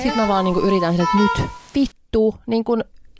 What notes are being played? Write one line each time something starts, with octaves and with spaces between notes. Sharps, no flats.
A4
C6
A4 B5
A#4